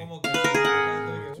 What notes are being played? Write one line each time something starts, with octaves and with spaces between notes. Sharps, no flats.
F5
B4
A#4
G#4
F#5